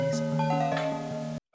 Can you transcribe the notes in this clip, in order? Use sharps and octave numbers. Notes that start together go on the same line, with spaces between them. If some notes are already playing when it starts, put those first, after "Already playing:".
Already playing: D#3 C#5
A#3
D#3
A5
C#4 F#5
F5
D#3 D#5
A#3
D#3